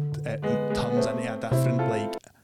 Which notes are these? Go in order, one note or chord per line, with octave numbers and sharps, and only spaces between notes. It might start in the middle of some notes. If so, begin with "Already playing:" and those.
Already playing: D3
G#3 B3
G#3 B3
B3
A3 C4
C3 C4 E4
F4 A4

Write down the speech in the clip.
it turns into a different like